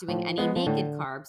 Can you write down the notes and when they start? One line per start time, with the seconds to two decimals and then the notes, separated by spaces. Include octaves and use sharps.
0.08 A2 F3
0.38 G#3 B3
0.56 F3
0.66 A2 D3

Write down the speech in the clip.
doing any naked carbs.